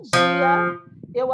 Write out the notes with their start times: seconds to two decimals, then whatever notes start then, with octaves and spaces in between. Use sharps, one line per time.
0.13 F3